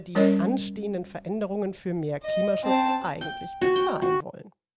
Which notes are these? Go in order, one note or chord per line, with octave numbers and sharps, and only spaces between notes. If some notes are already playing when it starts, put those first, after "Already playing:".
G3 C#4 A#4 C#5 D#5
D#5
C4 A5
G5
F#4
G5
F#4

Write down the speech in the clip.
die anstehenden Veränderungen für mehr Klimaschutz eigentlich bezahlen wollen.